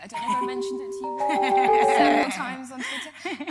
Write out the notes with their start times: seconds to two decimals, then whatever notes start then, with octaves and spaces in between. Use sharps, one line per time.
0.14 A#5
0.28 B5
0.41 G4 C6
0.57 G4
0.73 G4
0.88 G4
1.04 D5 A#5
1.20 D5 G#5
1.36 G4 G5
1.51 G4 G5
1.68 A4 G#5
1.83 C#5 G5
1.99 D4 F5